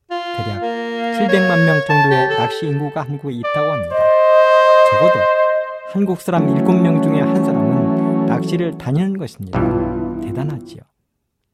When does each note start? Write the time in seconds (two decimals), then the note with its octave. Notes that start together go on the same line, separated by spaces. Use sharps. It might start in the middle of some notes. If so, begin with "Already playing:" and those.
0.10 F4
0.62 A#3
1.28 C#5
1.89 A5
2.10 G4
2.30 A4
3.44 D5
3.92 C5 D#5
6.37 E3 F#3 A3 C#4
9.53 B1 G2 E3 B3 E4 F4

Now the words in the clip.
대략 700만 명 정도의 낚시 인구가 한국에 있다고 합니다. 적어도 한국 사람 7명 중에 한 사람은 낚시를 다니는 것입니다. 대단하지요.